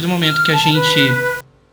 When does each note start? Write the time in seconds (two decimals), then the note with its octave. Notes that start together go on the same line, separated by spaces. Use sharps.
0.24 F6
0.52 A5
0.73 B4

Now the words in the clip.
do momento que a gente